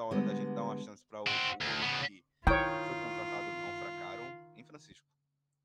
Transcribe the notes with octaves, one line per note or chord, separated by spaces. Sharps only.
D3 G3 G#3 B3
C4 F#4
D2
C#3 B3
D#3 E4 F4 C#5 G5